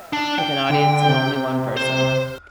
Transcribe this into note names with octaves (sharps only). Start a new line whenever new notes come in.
D4
G5
D3
C3
C5